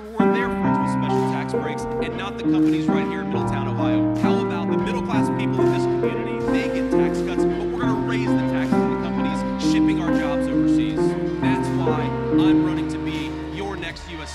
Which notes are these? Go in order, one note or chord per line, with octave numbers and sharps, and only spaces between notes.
G3
C3
G4
A#3
A#3
D#3
G3
A#2
D#4
G3
F3
C3
F4
A#3
C4
F3
F3
C3
C4
G3
C4
D#3
C4
D#3
F3
C3
A#3
D#3